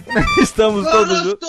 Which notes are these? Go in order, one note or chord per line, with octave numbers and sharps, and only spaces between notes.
A#5
G#5
E5
D6